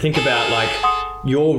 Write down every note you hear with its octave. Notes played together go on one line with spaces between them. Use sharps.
G#4 A4
F#5 C6 D#6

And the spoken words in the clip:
think about like your